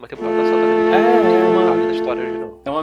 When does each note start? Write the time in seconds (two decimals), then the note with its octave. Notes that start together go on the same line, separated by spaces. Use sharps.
0.20 A3 F4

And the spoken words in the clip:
uma temporada só também, não tem É, é uma. da história original. É uma